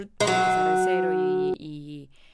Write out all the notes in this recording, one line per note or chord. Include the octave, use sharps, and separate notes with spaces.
G#3
F#3